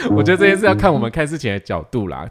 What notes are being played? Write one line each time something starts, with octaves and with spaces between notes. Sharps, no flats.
G#2
F#3 E4
G#2
G#3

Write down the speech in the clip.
我觉得这件事要看我们看事情的角度啦。